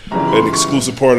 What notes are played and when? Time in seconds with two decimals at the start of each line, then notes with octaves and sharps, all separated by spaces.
0.11 G1 F2 C#3 E3 G3 A#5
0.28 B5
0.33 C6
0.53 C#6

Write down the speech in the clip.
an exclusive part